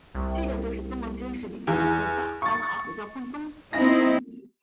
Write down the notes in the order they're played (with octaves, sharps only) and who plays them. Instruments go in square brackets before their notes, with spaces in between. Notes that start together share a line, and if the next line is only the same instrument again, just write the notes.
[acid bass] C2
[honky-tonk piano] E2
C#6 A6
[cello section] C4 D#4 E4 [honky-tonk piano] A#6